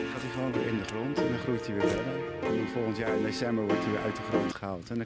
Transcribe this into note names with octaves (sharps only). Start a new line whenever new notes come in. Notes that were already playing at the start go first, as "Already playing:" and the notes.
Already playing: A#2 A3 C#4 A4
A#2 A3 C#4 A4
F3 A3 D#4 A#4
F3 A3 D#4 A#4
F#3 A3 C4
F#3 A3 C4
A2 F3 C4 D#4
A2 F3 C4 D#4